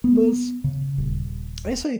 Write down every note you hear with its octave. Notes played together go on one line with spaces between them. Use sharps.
B3
C#3
D#1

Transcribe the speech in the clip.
Mas é isso aí.